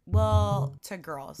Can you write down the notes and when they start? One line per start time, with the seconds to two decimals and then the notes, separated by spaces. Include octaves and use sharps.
0.12 F#2
0.31 F#2
0.51 C#3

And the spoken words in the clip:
well, to girls.